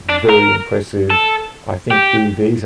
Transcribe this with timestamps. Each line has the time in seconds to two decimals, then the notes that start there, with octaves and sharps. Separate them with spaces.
0.09 D4
0.29 A#4
1.10 A4
1.91 G4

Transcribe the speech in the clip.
Very impressive. I think EVs.